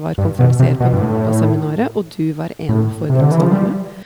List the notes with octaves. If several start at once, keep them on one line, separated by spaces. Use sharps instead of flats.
G2
B2
C3
B2
G2
A2
A2
C3
D3
E3
F3
G3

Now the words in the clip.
var konferansier på NOPA-seminaret, og du var en av foredragsholderne.